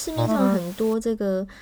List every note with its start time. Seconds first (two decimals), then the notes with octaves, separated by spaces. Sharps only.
0.18 A#2
0.27 A3
0.37 G3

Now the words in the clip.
市面上很多这个